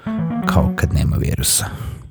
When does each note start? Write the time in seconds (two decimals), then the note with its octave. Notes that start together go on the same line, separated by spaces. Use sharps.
0.07 A3
0.19 E3
0.30 A#3
0.42 F#3